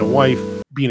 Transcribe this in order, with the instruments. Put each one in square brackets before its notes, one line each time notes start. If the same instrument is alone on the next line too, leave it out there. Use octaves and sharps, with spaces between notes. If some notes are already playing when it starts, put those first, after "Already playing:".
Already playing: [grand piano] G2 E3 A3 B4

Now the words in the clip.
a wife, being